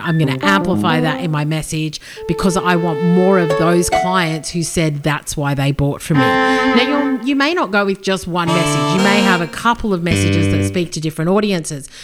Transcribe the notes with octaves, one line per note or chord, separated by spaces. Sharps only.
A6
C3
D4
F3
G#2
B3
C4
A4
C#5
E5 F#5
C4 A4
D3 E4 A4 D5
A#3 C4 A#4
G2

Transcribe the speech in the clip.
I'm going to amplify that in my message because I want more of those clients who said that's why they bought from me. Now you you may not go with just one message. You may have a couple of messages that speak to different audiences,